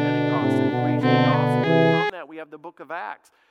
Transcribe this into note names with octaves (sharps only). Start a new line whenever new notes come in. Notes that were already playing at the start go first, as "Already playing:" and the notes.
Already playing: B2 D3 D4
A2 C3
B2 D3
B2 D3 C4
B3
C3 E3 G#4